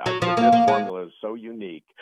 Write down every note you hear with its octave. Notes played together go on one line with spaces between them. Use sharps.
F#3
F3
A#3
A#3
G#3